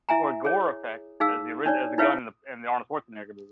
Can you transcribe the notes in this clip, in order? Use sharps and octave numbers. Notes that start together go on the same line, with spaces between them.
E4 E5 G#5 A#5
G#4 C#5
D#4 G#4 F5 E6
D4 D#4 C#5 D5
D#4 E4 B4 C#5 E5 F5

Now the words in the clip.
for gore effect as the as the gun in the, in the Arnold Schwarzenegger movie.